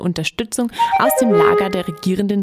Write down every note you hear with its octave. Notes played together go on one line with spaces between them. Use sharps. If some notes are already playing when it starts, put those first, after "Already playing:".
A#5
G5
D#5
C5
G#4